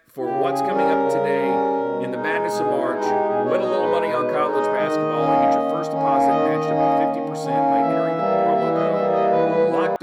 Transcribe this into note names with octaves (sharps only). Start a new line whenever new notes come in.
E4
C#3 G4
G#4
G3
C#4
A#4
C#3
G3 C#4
B2
G#3 D#4
B2 G#4
E4
G#3 D#4
G4
B2 G#4
C#5
G#3 D#4 D#5
B4
B2 B4
C#5
G#3 D#4
D#5
D#3 D#5
A#3 C#4
D#3
A#3 C#4
D#3 D#5
D#5
A#3 C#4
D#5
D#3
A#3 C#4
E3 E5
G3 A#3
E3 E5
D#5
G3 A#3 E5
D#5
E3 B4
B4
G3 A#3 E4